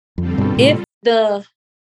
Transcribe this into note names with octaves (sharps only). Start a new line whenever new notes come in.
F2 D3 G3 C4 F4 A4
G2 B2
A2 C3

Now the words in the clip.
if the